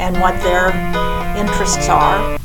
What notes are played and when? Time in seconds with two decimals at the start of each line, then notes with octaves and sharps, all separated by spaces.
0.14 G3 F4
0.41 G#4 B4 D#5
0.67 F3 F4
0.93 G#4 B4 D#5
1.20 F4
1.47 G#4 B4 D#5
1.73 D3 F4
2.00 G#4 B4 D#5